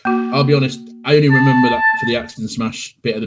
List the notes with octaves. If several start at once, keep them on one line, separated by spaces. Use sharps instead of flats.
A#3 F#4
A5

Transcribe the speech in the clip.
I'll be honest, I only remember that for the Ax and Smash bit at the